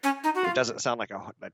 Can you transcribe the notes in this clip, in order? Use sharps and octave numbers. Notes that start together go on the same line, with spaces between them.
C#4
D#4
F#4
F4